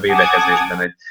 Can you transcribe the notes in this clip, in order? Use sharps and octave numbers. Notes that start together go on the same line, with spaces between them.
F#5 G#5 A5 D6 D#6 G#6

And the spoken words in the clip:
védekezésben egy